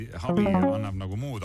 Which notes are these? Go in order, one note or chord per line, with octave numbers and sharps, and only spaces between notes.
F3
G#3
G3
F#3
C#4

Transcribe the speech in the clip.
habi annab nagu muud